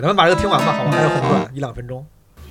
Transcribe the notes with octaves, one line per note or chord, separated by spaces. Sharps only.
G#3 E4 D5 B5
A3 D#4
F3 B4 D#5 G#5
D#2 F5